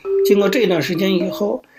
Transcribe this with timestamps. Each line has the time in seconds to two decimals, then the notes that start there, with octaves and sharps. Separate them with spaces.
0.05 G4
0.41 A4
0.95 E4
1.20 D#5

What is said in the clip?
经过这段时间以后，